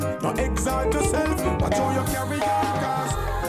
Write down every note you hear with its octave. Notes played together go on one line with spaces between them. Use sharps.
D#2 D#3 A3 G4
A4
G4
D4
F#4
G2 D3 F#3 F#4
C4